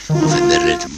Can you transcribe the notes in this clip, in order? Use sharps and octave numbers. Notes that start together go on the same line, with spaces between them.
D#3
F4
D#4
D#3
F4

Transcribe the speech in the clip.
ofenderles